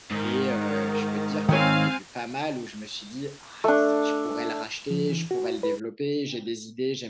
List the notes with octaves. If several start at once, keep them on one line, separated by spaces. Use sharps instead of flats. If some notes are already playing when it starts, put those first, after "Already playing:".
G#2 D#3
D#3 C4 C#5 F5 G#5
A3 D4
F3
E3
F#4
B4